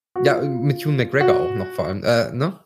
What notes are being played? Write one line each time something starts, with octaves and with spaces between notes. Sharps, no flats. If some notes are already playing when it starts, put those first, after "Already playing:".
F#4
F4
F#4